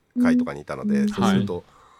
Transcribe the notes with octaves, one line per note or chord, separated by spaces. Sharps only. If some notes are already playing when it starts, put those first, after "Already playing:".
B3
G#3
G3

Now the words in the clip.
界とかにいたのでそうすると、